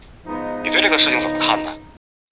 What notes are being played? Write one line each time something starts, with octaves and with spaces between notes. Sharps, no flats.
G#2 F3 G#3 B3 D#4
D#4
C#3 F3 B3